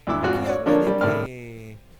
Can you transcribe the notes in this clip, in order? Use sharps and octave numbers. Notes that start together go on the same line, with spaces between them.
D2 G2 E4 D6 E6
G#1 F2 F4 F#4 F#6
C#5 D5
D3 F3 A#3 D4 A#4 C#5
G3
A2 C3 D#3 C4 D5 F6